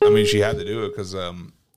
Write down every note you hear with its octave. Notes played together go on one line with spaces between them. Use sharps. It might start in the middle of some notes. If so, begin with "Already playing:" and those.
G#4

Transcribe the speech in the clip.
I mean, she had to do it because um,